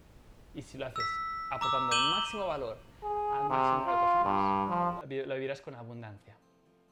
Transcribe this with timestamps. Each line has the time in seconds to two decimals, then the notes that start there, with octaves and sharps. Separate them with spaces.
0.96 E6 B6
1.61 A#5 D6 E6
1.91 D6 G6 D#7 E7 F#7 G7
3.03 G#4
3.49 C3
3.87 F4
4.25 G2
4.69 F3